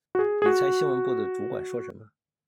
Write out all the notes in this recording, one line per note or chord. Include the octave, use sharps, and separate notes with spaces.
F#4
G#4
G#4
F#4